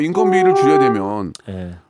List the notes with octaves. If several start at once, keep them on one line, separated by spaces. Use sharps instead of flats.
F#4
G4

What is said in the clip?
인건비를 줄여야 되면 예.